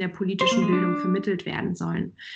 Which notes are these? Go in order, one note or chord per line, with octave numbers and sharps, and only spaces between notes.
C5
A#3
G#3
D4